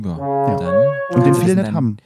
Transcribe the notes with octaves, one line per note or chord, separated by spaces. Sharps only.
C#3
C#5
F3